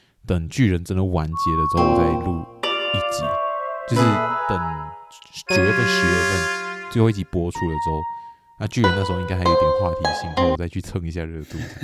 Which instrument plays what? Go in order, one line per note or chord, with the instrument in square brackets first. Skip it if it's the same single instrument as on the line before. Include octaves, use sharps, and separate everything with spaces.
[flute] C#6
[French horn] A#2 [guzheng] C4
[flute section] F4 [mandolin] D5 [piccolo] F7
[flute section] C5 E5 [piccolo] C#6
[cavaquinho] G#4 B4 [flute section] A4 E5 [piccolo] E6
[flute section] G#5 A#5
[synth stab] F#3 D#7 [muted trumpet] F4 [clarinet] G4 [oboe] C#5
[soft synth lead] A#5
[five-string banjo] B4
C5
G#5
C4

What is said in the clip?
等巨人真的完结了之后，我再录一集，就是等九月份、十月份最后一集播出了之后，那巨人那时候应该还有点话题性，然后我再去蹭一下热度。